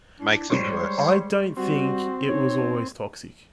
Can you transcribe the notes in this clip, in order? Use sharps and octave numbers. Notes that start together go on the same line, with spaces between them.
D4 E4
G3 G#3 C5 C#5
G3 C4 F#4
D#4 C#5